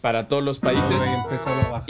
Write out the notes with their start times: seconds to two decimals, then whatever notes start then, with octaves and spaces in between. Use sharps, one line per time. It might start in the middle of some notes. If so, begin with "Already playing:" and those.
0.63 F#3 D#4
0.74 A1 G2 D#4 F#4 B4
0.91 C5 A#5
1.06 F#5 B5
1.24 E3 A#4
1.45 A3 E4 C#5 A5 E6 C#7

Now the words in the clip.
para todos los Y países de ahí empezarlo a bajar.